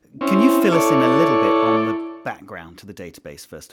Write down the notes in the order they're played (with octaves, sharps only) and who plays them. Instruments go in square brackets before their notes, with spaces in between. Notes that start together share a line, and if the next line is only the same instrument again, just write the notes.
[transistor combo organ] C4 C#4 [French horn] E4
[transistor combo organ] A4 C#5 D5